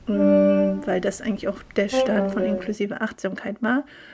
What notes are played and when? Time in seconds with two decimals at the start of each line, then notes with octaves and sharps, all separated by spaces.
0.10 D4
1.93 C4
2.16 G3
2.38 F#3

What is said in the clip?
ähm, weil das eigentlich auch der Start von inklusive Achtsamkeit war.